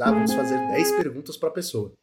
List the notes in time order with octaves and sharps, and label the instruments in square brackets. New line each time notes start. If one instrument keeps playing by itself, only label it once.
[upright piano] A3 [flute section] G#4
[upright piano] C4 [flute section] G#4
[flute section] G#5
G#4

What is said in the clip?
Ah, vamos fazer 10 perguntas pra pessoa.